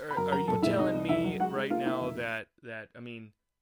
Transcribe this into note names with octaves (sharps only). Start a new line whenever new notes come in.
B5
F#2 A#4 A#5
F#3 A#4 A#5
F#2 A4 A5
G#3 E4 E5
C2 D#4 D#5
C2
F2 E4 E5
F#3
G#3 F#4 F#5
G#3
A#3 F4 F5
A#3 E4 E5
F1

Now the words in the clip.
Are, are you But then- telling me right now that that I mean,